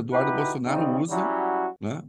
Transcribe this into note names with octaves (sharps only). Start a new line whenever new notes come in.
D#4 E4 F#4 G4 B4
C#3 G3 C4 D#4
F#3 G3 C#4 E4 F#4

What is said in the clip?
Eduardo Bolsonaro usa né,